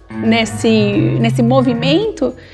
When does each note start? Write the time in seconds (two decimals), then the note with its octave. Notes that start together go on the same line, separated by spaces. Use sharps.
0.10 A2
0.44 G#2
0.60 A2
0.76 B2
0.92 C3
1.59 C#3
1.70 D#3
1.81 E3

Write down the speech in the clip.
nesse, nesse movimento,